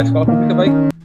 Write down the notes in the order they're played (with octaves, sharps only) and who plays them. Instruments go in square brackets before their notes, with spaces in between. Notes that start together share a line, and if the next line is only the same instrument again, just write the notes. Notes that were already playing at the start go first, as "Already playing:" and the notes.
Already playing: [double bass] A#2 [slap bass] C#4
[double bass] D#3 [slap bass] A#3
[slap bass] C#4